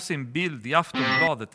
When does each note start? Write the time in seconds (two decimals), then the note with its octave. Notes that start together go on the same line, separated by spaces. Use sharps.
0.95 C3
1.11 B6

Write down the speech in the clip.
sin bild i Aftonbladet